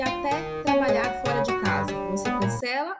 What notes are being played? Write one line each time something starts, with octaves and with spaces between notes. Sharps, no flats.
F4
D#3
C#4
G#3
F#4
C#3
F#4
G2
G3
B3
A#2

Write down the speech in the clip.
até trabalhar fora de casa. Você cancela